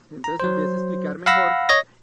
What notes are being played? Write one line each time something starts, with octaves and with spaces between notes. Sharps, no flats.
A#5
F#3 C5
F5 F#5 B5 E6 A#6
C#5 D#5 A#6